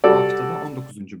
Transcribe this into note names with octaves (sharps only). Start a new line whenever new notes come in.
G3 F#4 A4 D5